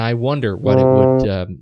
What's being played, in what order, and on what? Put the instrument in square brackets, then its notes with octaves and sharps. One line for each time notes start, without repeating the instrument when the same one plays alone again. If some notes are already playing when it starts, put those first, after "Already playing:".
[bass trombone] C3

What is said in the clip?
I wonder what it would, um,